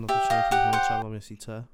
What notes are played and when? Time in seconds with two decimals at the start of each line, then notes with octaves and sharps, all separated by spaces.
0.08 G4 E5
0.30 D#5 F5
0.51 G4 F#5
0.73 C5 F#5